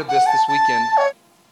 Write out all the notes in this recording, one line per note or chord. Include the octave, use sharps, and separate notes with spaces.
F#5
A5
A5
C#5